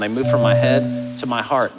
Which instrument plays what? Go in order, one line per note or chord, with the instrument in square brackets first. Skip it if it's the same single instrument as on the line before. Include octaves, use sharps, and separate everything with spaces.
[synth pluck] B2 [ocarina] D5
[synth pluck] B2
B3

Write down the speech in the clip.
they move from my head to my heart,